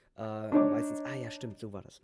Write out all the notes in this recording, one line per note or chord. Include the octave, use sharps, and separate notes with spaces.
D4 D#4 C#5 D6